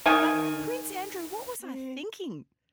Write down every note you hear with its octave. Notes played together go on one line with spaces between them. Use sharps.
D#3 G#5